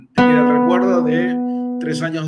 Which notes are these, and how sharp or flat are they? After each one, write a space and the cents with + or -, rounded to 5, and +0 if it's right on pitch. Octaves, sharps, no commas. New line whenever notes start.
B3 +0 B5 +0